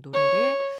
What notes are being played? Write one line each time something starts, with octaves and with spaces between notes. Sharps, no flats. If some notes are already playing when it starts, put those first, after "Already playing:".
C#5